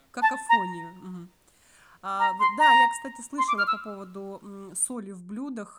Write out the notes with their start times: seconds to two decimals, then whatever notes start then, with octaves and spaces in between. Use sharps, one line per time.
0.22 A5
0.49 A#5
2.20 A#5
2.40 C6
2.60 A#5
3.38 C6
3.48 D6
3.58 F6
3.67 E6